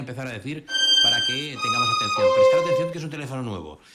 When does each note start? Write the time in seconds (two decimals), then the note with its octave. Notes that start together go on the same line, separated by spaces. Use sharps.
0.70 G6
1.58 D#6
2.19 C5